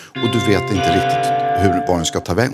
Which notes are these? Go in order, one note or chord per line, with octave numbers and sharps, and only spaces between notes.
C3 F4
D3 B4 F5